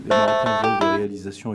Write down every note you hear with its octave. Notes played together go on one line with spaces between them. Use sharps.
A3 C5 E5
A3
A3
G4
E4